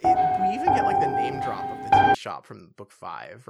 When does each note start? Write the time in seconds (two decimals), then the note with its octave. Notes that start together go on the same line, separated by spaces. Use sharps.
0.04 F#5
0.67 G5
1.92 G5